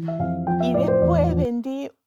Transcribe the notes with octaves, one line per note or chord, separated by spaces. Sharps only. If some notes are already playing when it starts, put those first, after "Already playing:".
Already playing: E3
E5
F2 F5
F3 G5
E5
A2 D5
C5
E2 D5
F3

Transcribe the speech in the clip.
Y después vendí